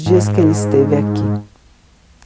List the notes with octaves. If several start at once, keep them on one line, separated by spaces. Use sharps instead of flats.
G#2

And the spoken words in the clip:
dias que ele esteve aqui.